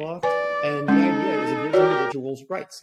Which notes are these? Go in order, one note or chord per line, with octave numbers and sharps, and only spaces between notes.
B4 D5 G#5
G#3 C#4 D#4 A4
F#4 G4 A#4 C#5 D5